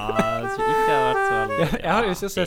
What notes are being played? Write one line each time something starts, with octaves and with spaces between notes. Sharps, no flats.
E5
G4
A4
G4
C#5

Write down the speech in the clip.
jeg tror ikke det hadde vært så veldig Jeg, jeg har lyst til å se